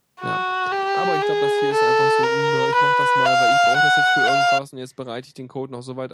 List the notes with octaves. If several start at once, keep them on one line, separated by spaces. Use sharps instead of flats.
F#4
G4
G#4
A4
A#4
B4
F5
F#5
F5